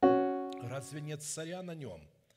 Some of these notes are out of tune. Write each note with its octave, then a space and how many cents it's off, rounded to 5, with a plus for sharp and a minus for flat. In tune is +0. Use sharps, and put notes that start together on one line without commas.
C#4 +0 F#4 +0